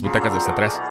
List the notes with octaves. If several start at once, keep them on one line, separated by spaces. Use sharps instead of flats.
C#3 F3 F#3
A4 A#4 D5 A#5
G5
F#5 G5 A5 A#5
F#4 G#4 A#4
B2 E3 A#5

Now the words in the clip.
butacas de hasta atrás.